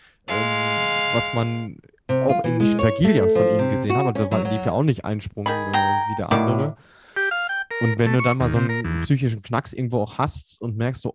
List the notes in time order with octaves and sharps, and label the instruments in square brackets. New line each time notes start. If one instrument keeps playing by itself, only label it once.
[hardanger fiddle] G#3 F5
[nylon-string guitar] C3
F4
E3
G#3
C#5
A3
F3
C3
F#4
C#4
F#3
F#3
[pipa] D#3 G#4 B5
[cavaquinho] G5 A#5
[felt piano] A2 [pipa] D#3 F#3 G3 [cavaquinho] D6
[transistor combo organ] G4
F5
G5
A#4
A3
C#6
D#2
C3
A#4
E2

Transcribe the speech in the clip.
ähm, was man auch in Nishitagilia von ihm gesehen hat, aber da lief ja auch nicht ein Sprung äh, wie der andere. Und wenn du dann mal so einen psychischen Knacks irgendwo auch hast und merkst so,